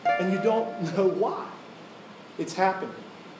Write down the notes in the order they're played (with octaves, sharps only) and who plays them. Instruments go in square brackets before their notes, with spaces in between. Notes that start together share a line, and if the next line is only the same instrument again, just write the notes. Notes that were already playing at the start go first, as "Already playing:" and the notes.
[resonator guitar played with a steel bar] D5 F5